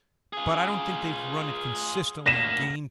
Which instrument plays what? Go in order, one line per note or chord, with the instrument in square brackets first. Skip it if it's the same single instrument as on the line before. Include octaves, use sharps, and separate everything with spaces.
[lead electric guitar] F4 G#4
[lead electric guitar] D2 A#3 [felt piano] A#6 B6 E7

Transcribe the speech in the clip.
but I don't think they've run it consistently game